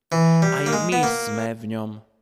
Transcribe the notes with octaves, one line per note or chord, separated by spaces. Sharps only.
E3
G3
A#3
G#3
B3
A#3